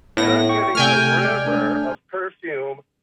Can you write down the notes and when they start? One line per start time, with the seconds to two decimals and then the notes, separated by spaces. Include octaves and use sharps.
0.17 A2 B3 E4 A#6
0.49 G5 C#6
0.75 C3 A3 G5 G#5 F6
1.25 G#3 D5
1.45 A3 D4